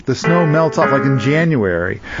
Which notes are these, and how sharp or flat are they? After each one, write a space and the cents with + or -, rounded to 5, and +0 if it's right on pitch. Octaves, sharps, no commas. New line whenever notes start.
A3 +5 G4 +0 B4 +0
G#3 +0 C#4 -5 G#4 -30